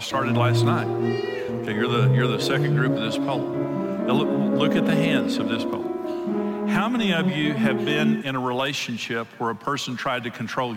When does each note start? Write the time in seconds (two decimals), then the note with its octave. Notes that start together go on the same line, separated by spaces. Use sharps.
0.11 A#2 D4 E4
0.34 D#4 F4
0.57 E4 F#4
0.80 F4 G4
1.03 F#4 G#4
1.25 A4 B4
1.48 A#2
1.71 B2 G#4 A#4
1.87 A#4
1.94 C3 A4 B4
2.16 C3 G#4 A#4
2.34 C#3
2.39 D#4 F4
2.50 D3
2.68 D3
2.84 C#3 C#4 D#4
3.08 D4 E4
3.30 D#4 F4
3.53 C#3 D4 E4
3.76 G3 D4 E4
3.99 A3 D#4 F4
4.12 G3
4.22 G#3 C#4 D#4
4.45 B3 C#4
4.59 C#4
4.67 A#3 C4
4.90 B3 C#4
5.13 B3 C#4
5.36 D4 E4
5.58 D#4 F4
5.81 E4 F#4
6.04 D#4 F4
6.27 G#3 E4 F#4
6.95 G3
7.18 F#3
7.40 A3
7.63 G#3 F4 G4
7.86 A3